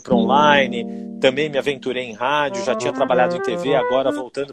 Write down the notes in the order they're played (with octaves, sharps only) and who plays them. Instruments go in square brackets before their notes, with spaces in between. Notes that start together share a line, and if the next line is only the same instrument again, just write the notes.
[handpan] G3 A#3 E4
[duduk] G3
A3
B2
C4
F3
G4
F3
D#3
B4
D4